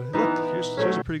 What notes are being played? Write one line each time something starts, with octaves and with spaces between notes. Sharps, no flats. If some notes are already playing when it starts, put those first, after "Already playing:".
Already playing: B4
E3 B3 D#4
F#3 A3 C#4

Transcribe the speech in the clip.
look, here's here's a pretty